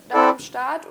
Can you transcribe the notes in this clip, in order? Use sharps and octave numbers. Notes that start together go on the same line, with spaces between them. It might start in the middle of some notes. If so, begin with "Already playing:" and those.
C4 E4 A4 D5